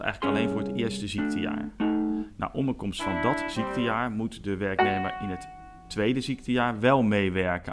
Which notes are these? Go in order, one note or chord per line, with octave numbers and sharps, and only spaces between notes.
C2 F2 C#4 G#4 C6
A3 D4
A3 D#4
D4 E4
G3 C4
F#4 F#5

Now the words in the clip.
eigenlijk alleen voor het eerste ziektejaar. Na omkomst van dat ziektejaar moet de werknemer in het tweede ziektejaar wel meewerken